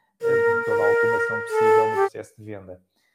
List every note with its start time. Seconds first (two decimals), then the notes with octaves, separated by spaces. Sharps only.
0.21 A#4
0.64 A#4
1.50 A4
1.94 G4